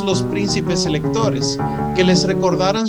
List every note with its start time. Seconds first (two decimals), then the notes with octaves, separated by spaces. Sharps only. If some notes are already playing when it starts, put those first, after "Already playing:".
Already playing: G3
0.12 B2
0.29 D#4
0.48 D#2
0.67 F#3
0.85 D#2
1.04 C#3
1.22 C#3
1.41 C#3
1.59 D2
1.78 D2
1.96 F#3
2.15 D3
2.33 F#3
2.52 D3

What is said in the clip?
los príncipes electores, que les recordaran